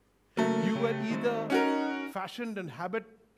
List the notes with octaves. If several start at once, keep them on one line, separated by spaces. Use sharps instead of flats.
C#3 F#3 A3 A#3
C#3 C#4 G4
D#3 G#3 C4
C#4 D#4 F#4 A#4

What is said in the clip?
You were either fashioned and habit